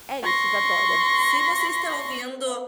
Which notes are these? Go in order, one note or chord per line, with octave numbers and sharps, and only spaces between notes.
C6 C#6 A#6